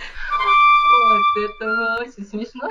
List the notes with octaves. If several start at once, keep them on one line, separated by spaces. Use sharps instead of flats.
D6
C6
D6
F6